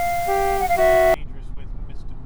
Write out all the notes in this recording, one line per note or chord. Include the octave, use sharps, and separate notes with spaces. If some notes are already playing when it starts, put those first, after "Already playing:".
Already playing: F5
G4
F#5
F5
F#4 E5